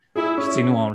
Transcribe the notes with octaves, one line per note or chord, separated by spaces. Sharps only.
E4 G#4
C#4